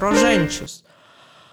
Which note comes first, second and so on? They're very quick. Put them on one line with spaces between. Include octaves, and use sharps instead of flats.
D4 A#4 C5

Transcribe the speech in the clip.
rožančius.